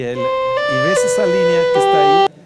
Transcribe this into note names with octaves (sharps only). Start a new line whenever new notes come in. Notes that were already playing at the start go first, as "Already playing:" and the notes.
C5
D5
B4
G4